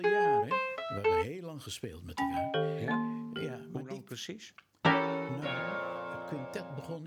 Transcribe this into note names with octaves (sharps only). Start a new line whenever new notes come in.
G#4
C5
E5
A4
C#4 G5 G#5 B5
D#5 G5
D#3 G4 A4 F5
A#3 C6
G4
E3 C#4 E4 G4 A4 A#4
F2 A#2 C#5